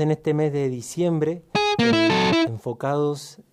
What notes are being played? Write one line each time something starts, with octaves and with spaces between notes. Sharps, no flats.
G#4
A#3
E4
F#3 A4
E4